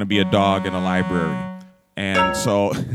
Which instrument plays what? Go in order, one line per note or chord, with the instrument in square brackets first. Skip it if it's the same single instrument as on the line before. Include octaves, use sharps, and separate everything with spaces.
[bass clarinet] F#3
[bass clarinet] C#2 [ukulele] C#5 [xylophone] A#5 E6 C#7